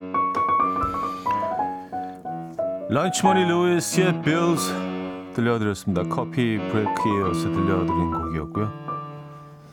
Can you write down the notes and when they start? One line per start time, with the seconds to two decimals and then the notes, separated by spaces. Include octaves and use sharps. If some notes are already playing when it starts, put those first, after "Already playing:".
Already playing: F#2
0.14 C#6
0.36 C#6
0.49 C#6
0.59 F#2 D6
0.76 D6
0.81 E6
0.94 C#6
1.03 D6
1.26 G#2 B5
1.42 E5
1.51 F#5
1.58 F#2 G#5
1.91 F#2 F#5
2.25 E2 F#5
2.58 F#2 E5
2.80 D5
3.03 F#5
3.25 G#2 G#5
3.91 E2 E3
4.24 F#2 F#3
4.57 D6
5.90 E2 E3
6.56 F#2 F#3
6.86 A5
6.99 B5
7.11 C#6
7.22 E2 E3 D6
7.56 C#6
7.88 B5
8.12 E6
8.23 D6
8.55 D3 D6
8.88 D6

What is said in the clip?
런치머니 루이스의 빌스 들려드렸습니다. 커피 브레이크에 서 들려드린 곡이었고요.